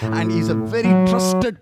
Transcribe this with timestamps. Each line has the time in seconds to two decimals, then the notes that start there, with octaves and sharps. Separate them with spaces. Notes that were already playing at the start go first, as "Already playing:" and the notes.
0.01 A2
0.84 F#3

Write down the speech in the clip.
and he's a very trusted